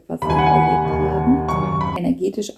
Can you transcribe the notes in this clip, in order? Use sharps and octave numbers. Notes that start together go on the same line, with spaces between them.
D#2 D#3 G#5 B5
F#5
G#5
D#2 D#3
F#2 D#3 C#6
B5